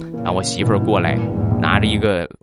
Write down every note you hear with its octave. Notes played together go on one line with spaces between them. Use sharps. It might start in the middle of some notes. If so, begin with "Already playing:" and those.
Already playing: E3
A#2 C#3 A#3
A#3
G#2 B2 E3
E3
G2 A#2 E3
A#1
E2 G#2
A#1
E2 G#2
A#1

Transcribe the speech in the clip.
然后我媳妇儿过来拿着一个